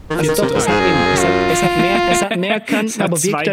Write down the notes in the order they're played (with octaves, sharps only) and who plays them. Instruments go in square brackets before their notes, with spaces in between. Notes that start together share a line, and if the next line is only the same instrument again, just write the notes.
[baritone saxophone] D#3
[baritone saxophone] F3 [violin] A#4
[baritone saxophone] D#3
C3
G#2
[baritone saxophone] G#2 [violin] G#4
[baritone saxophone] F#2
F2
F#2
[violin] F4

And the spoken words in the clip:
Also 4 zu doch, es 3. hat eben, es hat, es hat mehr, es hat mehr Kanten, hat aber, wirkt, da-